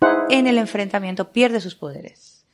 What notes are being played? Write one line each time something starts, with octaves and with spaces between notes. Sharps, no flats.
D#4 E4 G#4 C5 F#5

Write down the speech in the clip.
en el enfrentamiento pierde sus poderes.